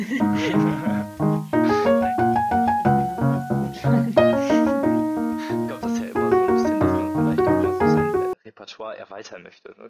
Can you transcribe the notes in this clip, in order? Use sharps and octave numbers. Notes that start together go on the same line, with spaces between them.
G#2 D#4
D#3 G#3
G#2
D#3 G#3
A#2 D#4
G#4
A#3 C#5
F#5
A#2 F#5
G#5
A#3 F#5
G#5
C#2 F#5
C#3 A#3
C#2
C#3 A#3
A#2 D#5
C#4
A#3 D#4
C#4
A#2 D#4
A#3
A#2
A#3
A#2 G#4
F#4
A#3 F#4
D#4
F#2 D#4
D#3 A#3
F#4
F#2 D#4
F#4
D#3 A#3 G#4
G#4
F#4